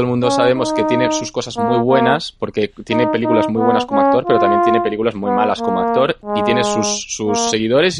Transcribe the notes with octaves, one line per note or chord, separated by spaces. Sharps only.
C#4
D#4
A#3
A#3
D#4
D#4
B3
C#4
F4
B3
A#3
G#3
A#3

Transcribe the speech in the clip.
el mundo sabemos que tiene sus cosas muy buenas, porque tiene películas muy buenas como actor, pero también tiene películas muy malas como actor, y tiene sus, sus seguidores